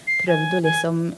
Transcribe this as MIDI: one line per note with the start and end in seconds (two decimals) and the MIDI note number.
0.07 0.27 96
0.28 0.58 80
0.63 0.80 80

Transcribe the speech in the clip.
prøvd å liksom